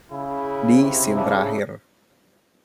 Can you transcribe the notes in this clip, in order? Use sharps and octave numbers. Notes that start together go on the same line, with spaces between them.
C#3 E4
C3
C#3 D4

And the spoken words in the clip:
di scene terakhir.